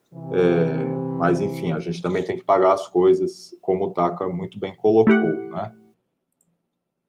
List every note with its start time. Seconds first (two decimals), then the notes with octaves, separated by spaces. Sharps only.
0.13 C3 E3
5.07 A3 E4 G4 F#5